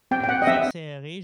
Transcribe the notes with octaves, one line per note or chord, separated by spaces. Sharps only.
C4 G5
G5
F#5
D#5
C4 E5